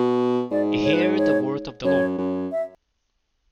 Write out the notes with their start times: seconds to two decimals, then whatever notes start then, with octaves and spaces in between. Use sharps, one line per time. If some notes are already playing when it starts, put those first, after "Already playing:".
Already playing: B2
0.51 G#2 D5
0.84 C#5
0.93 B4
1.02 C#5
1.18 C#5
1.84 F#2 C#5
2.18 F#2
2.52 E5